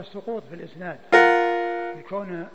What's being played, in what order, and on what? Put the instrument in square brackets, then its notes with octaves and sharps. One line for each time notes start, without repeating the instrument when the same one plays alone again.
[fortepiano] F4 A#4 F#5